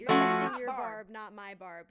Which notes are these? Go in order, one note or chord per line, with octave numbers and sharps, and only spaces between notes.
F3 A3 C#4 F#4